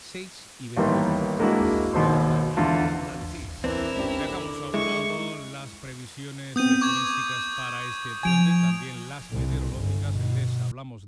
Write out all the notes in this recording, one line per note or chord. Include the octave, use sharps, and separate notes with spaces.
A1 D#3 G3 A#3 B3 C6
G#3 A#3 D4 E4 F#4
G#1 D#2 B2 C5 C6
E2 D3 F4 A5
E3 C4 D4 E4 A#4
C#4 D4 G4
D3
G#3 E4 C#6
B3 C4 D#6 G6 D#7
C#6 D6 G#6
F3 G#5 G#6 D7 F7
C2
G1
B2